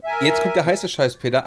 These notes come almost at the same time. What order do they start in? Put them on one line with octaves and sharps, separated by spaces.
E5 G#5 A#4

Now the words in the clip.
jetzt kommt der heiße Scheiß, Peter.